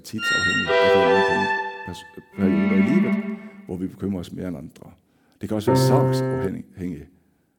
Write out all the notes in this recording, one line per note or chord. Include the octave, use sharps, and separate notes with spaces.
F6 A#6
G4 B4 E5
A5
G3 A3
C3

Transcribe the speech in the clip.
tidsafhængig. Der kan være nogle punkt, perioder i livet, hvor vi bekymrer os mere end andre. Det kan også være sagsafhængig.